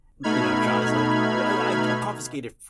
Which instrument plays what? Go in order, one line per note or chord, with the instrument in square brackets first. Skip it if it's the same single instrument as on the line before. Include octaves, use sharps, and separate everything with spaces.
[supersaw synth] B2 A3 D#4 B5 F6 G#6